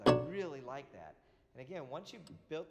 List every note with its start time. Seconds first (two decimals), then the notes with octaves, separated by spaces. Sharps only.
0.07 B1 D4 C#5 A5